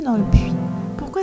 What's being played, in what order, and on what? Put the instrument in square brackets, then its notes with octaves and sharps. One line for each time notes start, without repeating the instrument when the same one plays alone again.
[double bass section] A2 C3 F3 G3 A3 B3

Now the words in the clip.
dans le puits. Pourquoi